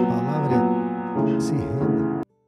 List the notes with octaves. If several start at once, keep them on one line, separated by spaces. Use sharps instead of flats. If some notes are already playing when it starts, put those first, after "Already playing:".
Already playing: A#2 F#3 B3
A#2 F#3 B3
D2 C#3 E3
D2 C#3 E3